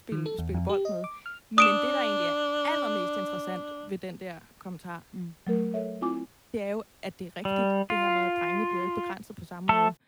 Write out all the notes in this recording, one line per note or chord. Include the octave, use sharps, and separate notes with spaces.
D#3
A4
E2
F2
G4
D#5
D6
F6
D4 D#6 D7 E7
F#3 A3 A#4
A4 C#5 E5
C4 E4 F4 G#5 D6
G3
F4
A3 A4